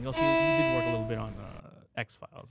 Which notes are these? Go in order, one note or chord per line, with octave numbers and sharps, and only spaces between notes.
E4